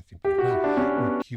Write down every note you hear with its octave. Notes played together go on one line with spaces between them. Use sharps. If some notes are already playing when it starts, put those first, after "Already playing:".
G4
F#4
E4
D4
C#4
B3